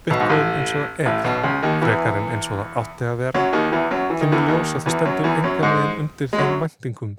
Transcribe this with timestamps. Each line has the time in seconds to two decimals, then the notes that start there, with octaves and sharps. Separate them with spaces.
0.10 B1 B2
0.20 G#2
0.29 A1 A2
1.06 A1 A2
1.24 B1 B2
1.43 C#2 C#3
1.63 D#2 D#3
1.81 E2 E3
3.34 F#2 F#3
3.53 D#2 D#3
3.72 E2 E3
3.91 F#2 F#3
4.10 E3
4.21 D#3
4.32 E2 E3
4.48 D#2 D#3
4.86 E2 E3
5.05 F#2 F#3
5.24 E2 E3
5.44 F#2 F#3
5.63 G#2 G#3
6.33 G#3
6.38 F#2 F#3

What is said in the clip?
bitcoin eins og það er, frekar en eins og það átti að vera, kemur í ljós að það stendur engan veginn undir þeim vendingum